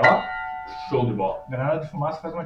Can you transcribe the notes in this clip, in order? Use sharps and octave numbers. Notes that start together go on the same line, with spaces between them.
F#5 A5 F6 A#6 B6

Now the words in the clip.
ó, show de bola. Granada de fumaça faz uma